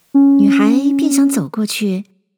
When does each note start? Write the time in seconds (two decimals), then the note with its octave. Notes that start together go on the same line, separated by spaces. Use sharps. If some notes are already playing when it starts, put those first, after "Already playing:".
0.14 C#4